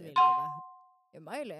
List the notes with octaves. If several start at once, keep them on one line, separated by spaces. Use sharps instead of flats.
F#5 C6